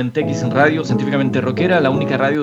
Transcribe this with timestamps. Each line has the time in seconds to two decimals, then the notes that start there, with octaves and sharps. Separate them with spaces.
0.21 A2 E3 B3 D#4 G#4
0.55 B2 F#3 C#4
0.89 G#3 D#4 A4
1.23 G#2 F#3 A3
1.57 F#3 B3 E4 A4
1.92 B2 G#3 D#4 F#4 C#5